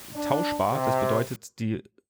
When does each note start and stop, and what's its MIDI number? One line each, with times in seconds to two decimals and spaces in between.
0.14 0.59 62
0.73 1.20 48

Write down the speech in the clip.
tauschbar. Das bedeutet, die